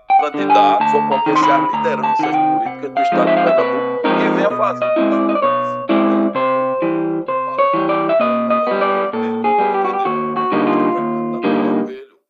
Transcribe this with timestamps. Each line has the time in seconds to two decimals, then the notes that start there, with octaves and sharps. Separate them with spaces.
0.10 G5
0.19 F#5
0.34 D3 G3
0.50 G#5
0.80 D2 A5
1.11 A#5
1.26 C3 D#3
1.36 C6
1.43 B5
1.73 D2 A#5
2.03 A5
2.19 C3 D#3 F#5
2.34 G5
2.65 C3 F#5
2.97 F5
3.12 F3 G#3 C4 D#4
3.27 E5
3.37 F5
3.47 E5
3.58 C3 B4
4.04 F3 G#3 C4 D#4 A#4
4.50 B2 D#5
4.82 D#5
4.96 G#3 C4 E4
5.12 D5
5.29 D#5
5.35 D5
5.42 B2 C#5
5.89 G#3 C4 E4 D5
6.35 C3 C5
6.82 E3 G3
7.28 C3 C5
7.59 C#5
7.73 E3 G3
7.89 D5
8.09 E5
8.20 A#2 D#5
8.50 D#5
8.67 G3 B3
8.81 D5
9.13 A#2 A4
9.44 G#4
9.58 G3 B3
9.74 G4
9.84 F#4
9.93 G4
10.05 D#2 F#4
10.37 F#4
10.52 D3 G3 A#3 D#4
10.67 F4
10.98 D#2
11.44 D3 G3 A#3 D#4